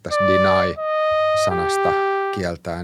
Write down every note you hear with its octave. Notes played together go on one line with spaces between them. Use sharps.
D5
D#5
G4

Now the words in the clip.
tässä deny-sanasta kieltää,